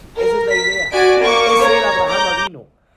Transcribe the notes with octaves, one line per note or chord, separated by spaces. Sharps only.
A#4
B6
F#4 D5 G#5 D7
A#3 C#6 D6
C#5 A#5
A#5 D6 G6